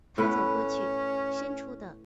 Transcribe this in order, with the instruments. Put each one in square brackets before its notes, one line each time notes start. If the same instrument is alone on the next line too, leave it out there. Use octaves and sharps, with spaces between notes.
[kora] A2 B3 B4 [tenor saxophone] C#4